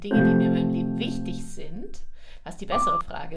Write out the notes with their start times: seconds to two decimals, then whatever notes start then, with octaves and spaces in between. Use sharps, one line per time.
0.11 C3 F3 A3 C4 G6
2.72 D6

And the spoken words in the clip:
Dinge, die mir in meinem Leben wichtig sind, was die bessere Frage